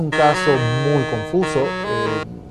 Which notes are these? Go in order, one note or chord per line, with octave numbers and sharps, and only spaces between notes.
D#3
F#3
D#3
D#3
F#3
G#3
D#3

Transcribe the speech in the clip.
un caso muy confuso. Eh,